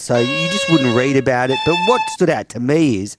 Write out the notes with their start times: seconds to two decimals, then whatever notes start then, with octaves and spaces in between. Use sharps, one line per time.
0.15 C#5
1.47 A5 A6